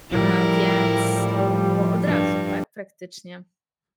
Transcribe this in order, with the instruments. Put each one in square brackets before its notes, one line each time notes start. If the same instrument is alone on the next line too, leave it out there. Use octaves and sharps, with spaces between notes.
[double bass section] A2 F3 G3 [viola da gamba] E4 A#4
[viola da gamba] G2